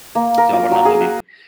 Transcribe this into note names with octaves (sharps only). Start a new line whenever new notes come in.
A#3
A#4
F4
F#3
G#4
F#4